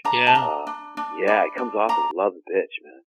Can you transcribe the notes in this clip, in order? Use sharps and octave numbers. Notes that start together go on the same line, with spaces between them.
D4 A#5
A5
D4 A#5
D4
D4
D4 B5
D4
D4 A#5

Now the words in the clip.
Yeah. Uh, yeah, he comes off as love bitch, man.